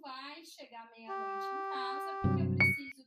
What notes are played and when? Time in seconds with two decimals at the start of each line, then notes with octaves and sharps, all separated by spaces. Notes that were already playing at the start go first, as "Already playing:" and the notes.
1.09 G4
2.24 G2 C3 F#3
2.60 C#7